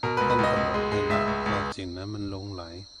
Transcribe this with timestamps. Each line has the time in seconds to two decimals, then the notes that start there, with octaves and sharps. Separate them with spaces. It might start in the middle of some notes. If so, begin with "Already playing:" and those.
0.03 B2 A#4
0.17 C#2 B4
0.30 B4
0.39 C#2 D#5
0.56 C#2
0.74 G#3
0.92 G#3
1.10 C#2 E5
1.27 C#2
1.46 C#2